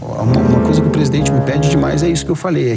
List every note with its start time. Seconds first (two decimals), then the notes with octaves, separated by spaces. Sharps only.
0.24 E2 C3 G3 A3
1.16 C#2 C#3